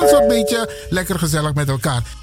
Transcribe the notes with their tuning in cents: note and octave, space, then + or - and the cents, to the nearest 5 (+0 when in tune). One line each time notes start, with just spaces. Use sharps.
A4 -30 D5 -40 F#5 -35